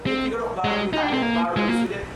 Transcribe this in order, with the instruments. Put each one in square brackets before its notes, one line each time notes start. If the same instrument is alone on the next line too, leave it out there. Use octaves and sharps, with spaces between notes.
[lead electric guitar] C4
G#3
D#4
D4
C4
A#3
G#3
A#3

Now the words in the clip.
إن كيرو بارو مقالي بارو يقسموا